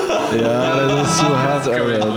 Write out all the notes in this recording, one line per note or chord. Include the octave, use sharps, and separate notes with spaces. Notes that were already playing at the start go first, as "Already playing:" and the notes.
D3 D#3
E4
G2 E3 E4
C#4 G4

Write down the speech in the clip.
Ja, das ist zu hart, Alter.